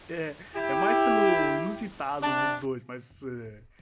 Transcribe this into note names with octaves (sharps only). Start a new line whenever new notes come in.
E4 G4
C3 D4 A5